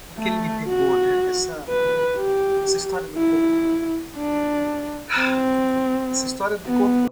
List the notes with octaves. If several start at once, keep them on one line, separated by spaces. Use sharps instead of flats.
A3
F#4
B4
G4
E4
D4
C4
B3